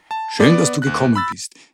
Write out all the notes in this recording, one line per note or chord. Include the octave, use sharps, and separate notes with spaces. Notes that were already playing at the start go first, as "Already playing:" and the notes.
A5
B3 D5
D2 F#6
B5 E6 A6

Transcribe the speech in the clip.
Schön, dass du gekommen bist.